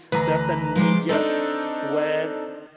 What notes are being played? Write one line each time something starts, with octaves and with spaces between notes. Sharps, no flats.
D2 E3 B4 A#5
F3 G#3 D5
C4 D4 D#4 A4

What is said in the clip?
certain media were